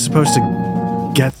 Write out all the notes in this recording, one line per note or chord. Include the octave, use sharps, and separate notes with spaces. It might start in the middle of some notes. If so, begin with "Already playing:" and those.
Already playing: A#2
F#3 A#3
A#2 G#5
F#3 A#3
A#2
F#3 A#3
A#2
F#3 A#3